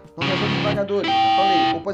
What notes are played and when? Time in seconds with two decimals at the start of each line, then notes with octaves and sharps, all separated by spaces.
0.21 C#3 F3
1.04 E4 G5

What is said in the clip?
Nomeação de desembargadores, já falei.